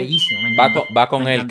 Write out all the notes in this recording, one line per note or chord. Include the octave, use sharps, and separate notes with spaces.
G7
F#7
C7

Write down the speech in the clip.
Bellísimo, me Va encantó. con, va con el encantó.